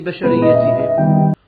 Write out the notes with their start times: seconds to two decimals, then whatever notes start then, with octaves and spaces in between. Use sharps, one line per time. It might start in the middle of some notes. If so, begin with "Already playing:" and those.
0.23 A#2 G#3 B3 B4
0.42 D#5
0.54 E5
0.60 D#5
0.79 E5
0.97 D#3 G3 B3 G5